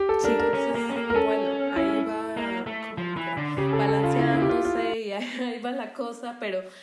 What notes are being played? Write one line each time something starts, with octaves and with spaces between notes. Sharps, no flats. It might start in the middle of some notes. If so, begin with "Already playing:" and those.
Already playing: G4
A4
D4 A#4
A#4
C#4
A#3
C#4
A#3
A#4
C#4 A4
E4
A#3
A3
F3
E3
D3
C#3 G4
A4
A4
F4
E4
E4
G4
F4
F4